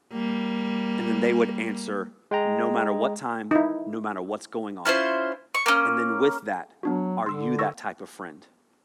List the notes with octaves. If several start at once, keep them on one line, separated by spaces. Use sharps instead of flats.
G3 A#3
G#3 G5 A#5
D#4 E4
C#4 E4 F4 C5
C#6
A#3 C#4
F#3 B3 D4 F#4
D3 C6 E6
C#6 E6 A#6